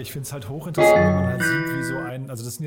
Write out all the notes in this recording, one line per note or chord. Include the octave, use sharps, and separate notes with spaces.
D#2 C#4 F4 G#4 D#5
F#2 A6
E3 F#6 G6 B6